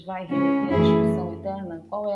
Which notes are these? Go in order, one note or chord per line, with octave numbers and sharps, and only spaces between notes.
C#3 G#3 C#4
F#2 E3 A3 E4 G#4